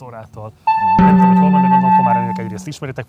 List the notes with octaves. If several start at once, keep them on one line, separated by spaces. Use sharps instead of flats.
A5
F#3 G3